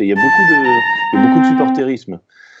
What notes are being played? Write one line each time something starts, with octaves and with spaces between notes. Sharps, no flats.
A5
A#5
C4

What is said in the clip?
et il y a beaucoup de, il y a beaucoup de supporterisme.